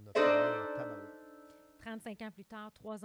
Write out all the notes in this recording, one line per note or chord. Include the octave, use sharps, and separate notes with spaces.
D4 D#4 A4 C5 D5 E5